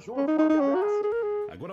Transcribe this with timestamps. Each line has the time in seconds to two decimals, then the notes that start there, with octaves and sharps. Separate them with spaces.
0.17 C#4
0.27 D#4
0.39 D#4
0.49 D#4
0.60 C#4
0.75 F#4
0.82 G#4
1.03 G#4
1.12 A#4
1.23 G#4